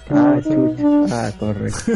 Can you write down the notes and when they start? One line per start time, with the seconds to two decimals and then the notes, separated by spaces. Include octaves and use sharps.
0.12 D4
0.46 D#4
0.80 D4